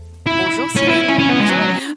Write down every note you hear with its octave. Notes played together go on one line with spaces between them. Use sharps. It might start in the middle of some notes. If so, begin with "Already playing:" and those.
E4
C#4
E4
C#4
C#4
B3
G#3
F#3